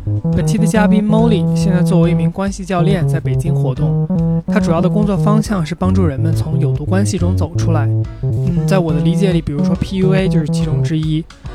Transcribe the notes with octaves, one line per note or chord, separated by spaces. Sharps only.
G#2
E3
D#3
E3
F#3
E3
D#3
C#3
C3
C#3
D#3
F#3
E3
F#3
F#3
E3
D#3
F#2
A2
C3
G#2
F#2
A2
C3
A2
C3
D#3
E3
F#3
D#3
E3
E3
C3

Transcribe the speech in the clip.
本期的嘉宾 Molly 现在作为一名关系教练在北京活动，他主要的工作方向是帮助人们从有毒关系中走出来。嗯，在我的理解里，比如说 PUA 就是其中之一。